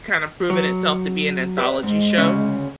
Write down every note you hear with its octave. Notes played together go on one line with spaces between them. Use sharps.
F#3
G4 B4 D5
G#2 G#3
D2 C#3 C#4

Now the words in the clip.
kind of proven itself to be an anthology show.